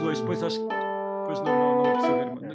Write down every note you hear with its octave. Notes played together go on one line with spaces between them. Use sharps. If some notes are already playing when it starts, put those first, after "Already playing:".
Already playing: A3 G4
G3 A4
B3 A4
A4
B4
E4 E5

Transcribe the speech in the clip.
dois, depois acho que depois não, não, não me apeteceu ver. É.